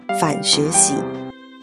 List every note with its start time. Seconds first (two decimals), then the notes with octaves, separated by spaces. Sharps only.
0.09 G3 F5
0.31 G3
0.53 E2
0.74 G3 G5
0.96 C3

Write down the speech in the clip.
反学习。